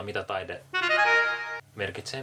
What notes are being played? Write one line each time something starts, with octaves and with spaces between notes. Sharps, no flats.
F#4
F4
D#5
G#5
A#4